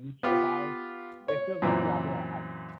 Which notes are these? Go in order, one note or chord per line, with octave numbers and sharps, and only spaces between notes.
B3 F4 G4
C#5
F#2 A#2 E3 C4